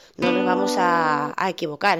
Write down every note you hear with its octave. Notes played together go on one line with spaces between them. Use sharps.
B3 D4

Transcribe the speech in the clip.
No nos vamos a, equivocar.